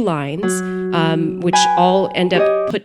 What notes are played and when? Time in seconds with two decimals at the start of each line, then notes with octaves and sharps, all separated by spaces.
0.43 F#3
1.53 B4 G5 G#5
2.35 G4 C#5 D#5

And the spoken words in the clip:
lines, um, which all end up put